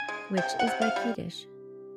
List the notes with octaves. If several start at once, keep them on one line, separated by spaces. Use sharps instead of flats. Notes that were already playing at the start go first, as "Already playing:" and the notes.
Already playing: G#5
G#3
C3 G5
F#5
C3
F5
G3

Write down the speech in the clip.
which is by Kedesh.